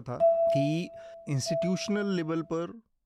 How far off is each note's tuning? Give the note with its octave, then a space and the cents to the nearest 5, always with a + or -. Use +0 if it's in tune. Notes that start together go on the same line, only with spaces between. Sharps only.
E5 +20
E5 +10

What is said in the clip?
था कि इंस्टीट्यूशनल लेवल पर